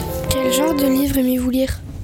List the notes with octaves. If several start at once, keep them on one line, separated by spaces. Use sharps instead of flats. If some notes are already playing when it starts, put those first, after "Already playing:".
Already playing: E3 F#4 A4
C4
D#4 C5
F#3
F#3
C4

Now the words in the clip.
Quel genre de livre aimez-vous lire?